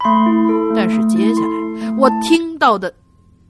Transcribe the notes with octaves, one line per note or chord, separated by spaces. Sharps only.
B5
A3 C6
E4
A4
A3
A3
E4
A4 C6
A3
A3
E4 A5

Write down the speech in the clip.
但是接下来我听到的